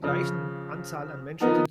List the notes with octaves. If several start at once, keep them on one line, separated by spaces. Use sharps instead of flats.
F2 C#3 F3
F3 B3 D#4 A#4